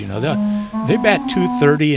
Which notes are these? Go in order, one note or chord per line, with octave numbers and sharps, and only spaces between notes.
F3
G#3
A3
B3
C#4
C4
B3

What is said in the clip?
you know, they they bat 230